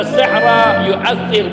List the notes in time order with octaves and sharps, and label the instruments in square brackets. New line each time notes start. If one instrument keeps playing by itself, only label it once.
[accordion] D5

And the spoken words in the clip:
sihra yu'athir